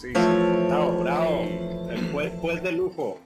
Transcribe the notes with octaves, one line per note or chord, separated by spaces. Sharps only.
E3 F3 A3 C#5